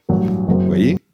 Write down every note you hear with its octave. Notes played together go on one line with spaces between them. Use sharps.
A1 G2 F#3
F#1 F#2 F#3 C4